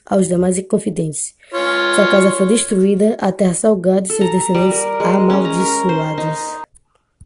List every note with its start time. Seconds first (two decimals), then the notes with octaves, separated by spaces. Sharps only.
1.54 F4 C#5
4.10 A4
4.21 A#5
4.54 G3
4.71 A#4
5.00 G#3
5.30 C#4
5.45 A#5
5.60 A#4
5.89 C5
6.18 D#4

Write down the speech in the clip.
aos demais Inconfidentes. Sua casa foi destruída, a terra salgada e seus descendentes amaldiçoados.